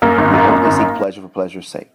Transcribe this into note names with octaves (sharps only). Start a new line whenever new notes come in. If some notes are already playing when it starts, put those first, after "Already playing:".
F#2 A#3 A#4
G#1
F#2
F#2
G#1